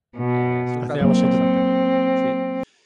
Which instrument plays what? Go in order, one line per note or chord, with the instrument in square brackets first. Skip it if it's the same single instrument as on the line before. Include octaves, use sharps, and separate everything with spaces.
[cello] B2
[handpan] F#3 A#3 [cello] C4